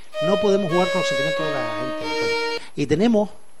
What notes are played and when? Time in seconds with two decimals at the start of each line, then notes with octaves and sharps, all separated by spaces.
0.14 D#5
0.70 C#5
1.40 D#4
2.02 A#4